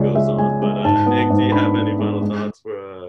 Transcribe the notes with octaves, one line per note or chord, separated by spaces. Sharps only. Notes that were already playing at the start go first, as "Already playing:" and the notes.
Already playing: C#2 G#3 C#5 D5
G#3 E5
G#3 G#5
G#3
G#2 A5
B3
A5
G#2
D4 B5
D4
G#3
G#3